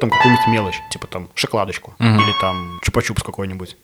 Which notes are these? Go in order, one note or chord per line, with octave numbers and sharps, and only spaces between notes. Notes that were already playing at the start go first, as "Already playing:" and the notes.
B5
A5
C#6